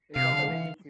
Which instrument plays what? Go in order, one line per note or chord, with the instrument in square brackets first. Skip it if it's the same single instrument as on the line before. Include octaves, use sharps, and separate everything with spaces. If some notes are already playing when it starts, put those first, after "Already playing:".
[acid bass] C3 [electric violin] F5
[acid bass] D3
E3